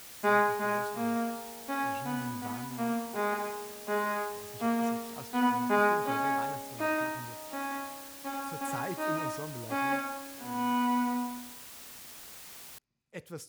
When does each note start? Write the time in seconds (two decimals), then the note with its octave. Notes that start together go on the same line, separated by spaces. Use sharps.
0.24 G#3
0.60 G#3
0.97 A#3
1.69 C#4
2.05 B3
2.42 B3
2.78 A#3
3.15 G#3
3.88 G#3
4.61 A#3
5.33 B3
5.70 G#3
6.06 C#4
6.79 D#4
7.52 C#4
8.25 C#4
8.61 C#4
8.98 D#4
9.71 C#4
10.44 B3